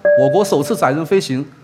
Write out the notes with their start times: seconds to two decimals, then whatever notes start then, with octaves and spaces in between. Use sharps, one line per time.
0.05 D5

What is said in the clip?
我国首次载人飞行。